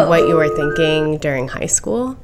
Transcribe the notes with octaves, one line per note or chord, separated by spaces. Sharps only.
F4 A4 D5 D#6
F#6
G6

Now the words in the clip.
And what you were thinking during high school?